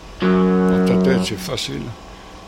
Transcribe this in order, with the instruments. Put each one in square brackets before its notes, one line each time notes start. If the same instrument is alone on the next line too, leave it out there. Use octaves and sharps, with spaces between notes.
[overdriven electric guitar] F#2 F#3